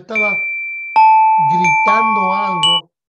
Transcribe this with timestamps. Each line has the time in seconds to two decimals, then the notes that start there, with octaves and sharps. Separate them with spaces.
0.15 D7
0.96 A5
1.64 D7
1.88 C#6
2.63 F#7